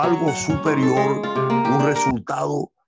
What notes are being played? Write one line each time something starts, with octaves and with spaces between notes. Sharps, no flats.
F#3
F#5
C#4
G#2
A4
G#3
F4
C3
A#3
G4
D4
A#4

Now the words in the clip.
algo superior, un resultado